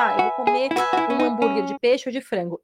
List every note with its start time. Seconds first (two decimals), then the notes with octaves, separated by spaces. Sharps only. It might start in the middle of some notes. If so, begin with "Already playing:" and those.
Already playing: B4 E5 G#5
0.19 F#4
0.47 G#4
0.71 E4
0.76 F#4 B4 E5 G#5
0.93 F#4
0.97 E4
1.10 C#4
1.20 D#4
1.42 C#4